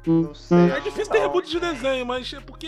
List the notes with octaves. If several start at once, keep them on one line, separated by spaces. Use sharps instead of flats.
E3
F3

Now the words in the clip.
Não sei. É difícil que ter não. reboot de desenho, mas é porque.